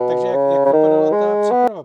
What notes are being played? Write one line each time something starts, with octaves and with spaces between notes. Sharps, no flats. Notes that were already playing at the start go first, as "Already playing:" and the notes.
Already playing: B2
C#3
C#3
D#3
G#3
B3